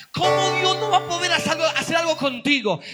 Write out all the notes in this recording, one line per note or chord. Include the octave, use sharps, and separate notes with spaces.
C3 D4 G4 A4 D5 F#5 C#6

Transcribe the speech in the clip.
¿Cómo Dios no va a poder hacer algo, hacer algo contigo?